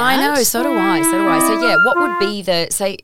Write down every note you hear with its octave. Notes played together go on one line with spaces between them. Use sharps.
E4
C4 D5 D#5
F6
F4